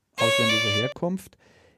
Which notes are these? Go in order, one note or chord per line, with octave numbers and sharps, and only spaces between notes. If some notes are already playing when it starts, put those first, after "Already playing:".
C#5
D5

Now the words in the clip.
ausländischer Herkunft,